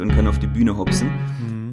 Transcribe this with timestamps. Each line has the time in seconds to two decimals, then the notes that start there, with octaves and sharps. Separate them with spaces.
0.09 C#2 C#3
0.87 C#3 F#3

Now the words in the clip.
und kann auf die Bühne hopsen. Mhm.